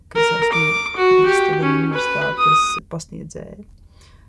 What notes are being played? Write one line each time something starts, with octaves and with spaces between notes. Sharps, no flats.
A#4
D6
F#4
G4
C#4
B4
D#6